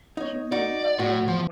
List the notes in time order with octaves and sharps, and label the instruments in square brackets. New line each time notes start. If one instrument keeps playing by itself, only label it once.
[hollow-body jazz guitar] D#4 C#5
[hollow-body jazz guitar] D#4 F#4 [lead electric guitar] D5
[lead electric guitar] A2 [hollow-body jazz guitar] F#4
[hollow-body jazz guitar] E2 [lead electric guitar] F3